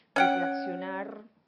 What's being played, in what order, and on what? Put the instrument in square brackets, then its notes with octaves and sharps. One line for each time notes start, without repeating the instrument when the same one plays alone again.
[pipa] C#4 F#5 G5